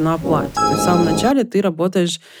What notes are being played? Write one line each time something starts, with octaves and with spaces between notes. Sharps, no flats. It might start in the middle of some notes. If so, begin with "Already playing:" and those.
G2 A#2 C#4
A1 G#2 G#3 G#5 E6